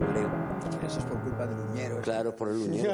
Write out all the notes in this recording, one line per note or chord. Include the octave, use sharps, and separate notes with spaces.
E1 D#2 C#3 E3 G#3
F#3
E3
F#3
E3
D#3
B2
A2
A2